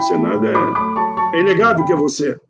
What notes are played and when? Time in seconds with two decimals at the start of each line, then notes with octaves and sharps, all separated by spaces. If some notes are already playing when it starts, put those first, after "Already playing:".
Already playing: E4 G5 B5
0.14 A3
0.35 A2
0.55 F#3 B5 D6
0.75 A3 B5 D6
0.96 F#3 A5 C#6
1.16 F#3 A5 C#6
1.38 D3
1.58 F#2
1.78 D3 G5 B5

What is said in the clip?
Senado é, é inegável que é você.